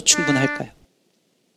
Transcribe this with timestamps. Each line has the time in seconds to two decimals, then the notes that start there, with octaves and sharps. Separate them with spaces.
0.14 D4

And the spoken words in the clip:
충분할까요?